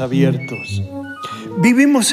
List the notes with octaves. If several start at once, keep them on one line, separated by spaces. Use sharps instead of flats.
E3
C3
C#7
E7
G2
C#4
F#6
D#6
A2
A#4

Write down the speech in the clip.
abiertos. Vivimos